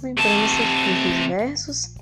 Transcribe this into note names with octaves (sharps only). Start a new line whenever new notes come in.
C3 A5